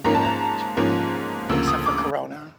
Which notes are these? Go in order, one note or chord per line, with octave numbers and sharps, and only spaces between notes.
G#2 F3 A#3 C#4 A#5
A5
A#5
G#2 F3 A#3 C#4
D2 C#3 F3 A#3 E6
D#6
D6